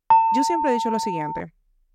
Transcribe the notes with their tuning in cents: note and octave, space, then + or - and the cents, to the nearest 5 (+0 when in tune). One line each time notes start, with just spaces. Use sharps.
A5 +40